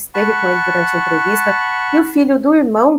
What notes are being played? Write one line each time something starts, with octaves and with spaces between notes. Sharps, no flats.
F#5 A5 B5 C#6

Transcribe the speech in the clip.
esteve com ele durante a entrevista, e o filho do irmão